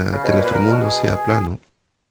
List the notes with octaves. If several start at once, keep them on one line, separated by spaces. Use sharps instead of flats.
C#3
B2 C#5
A#2 B4
A#2 A#4
B2 F#4
G#4
G#4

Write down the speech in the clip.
que nuestro mundo sea plano.